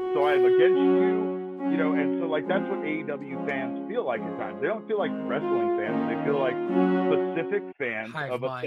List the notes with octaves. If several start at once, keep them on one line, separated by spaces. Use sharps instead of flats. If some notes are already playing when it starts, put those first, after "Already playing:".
Already playing: F#4
F#3 C#4
F#3 C#4
F3 G#3 C4
F3 G#3 C#4
F3 G#3 C#4 G#4
D#3 G#3 C4
F4
D#3 A#3 C#4 D#4
F4
F#3 C#4 F#4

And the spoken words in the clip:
So I am against you. You know, and so like that's what AEW fans feel like at times. They don't feel like wrestling fans. They feel like specific fans Hive of a minds.